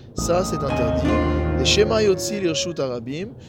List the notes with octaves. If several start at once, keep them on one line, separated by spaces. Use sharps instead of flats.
A1 D#2 A2 D#3 D#6
C3 D#5 G#5
D4 F4 C5
C#5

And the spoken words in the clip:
Ça, c'est interdit. Des shema lirshut arabim,